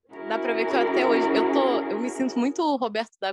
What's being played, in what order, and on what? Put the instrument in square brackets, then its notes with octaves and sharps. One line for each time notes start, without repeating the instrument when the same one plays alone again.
[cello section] C#4 E4 F#4 G#4 A#4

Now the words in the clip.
Dá pra ver que eu até hoje, eu tô, eu me sinto muito Roberto da